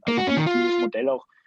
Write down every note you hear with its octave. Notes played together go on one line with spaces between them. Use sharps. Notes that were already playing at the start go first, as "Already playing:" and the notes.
A#3
F#4
C#4
D#3
F4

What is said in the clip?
Also diese, dieses Modell auch